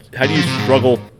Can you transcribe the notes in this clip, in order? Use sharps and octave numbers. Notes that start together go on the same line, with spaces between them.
G#2
F3
C3
G#2